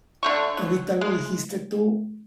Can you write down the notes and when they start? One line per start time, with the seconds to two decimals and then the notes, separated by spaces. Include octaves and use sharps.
0.23 D3 A3 C#6
0.57 F#3
1.01 G#3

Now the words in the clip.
ahorita lo dijiste tú,